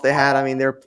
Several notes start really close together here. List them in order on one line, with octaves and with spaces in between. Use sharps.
G#5 B5 F5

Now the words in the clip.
they had, I mean, they're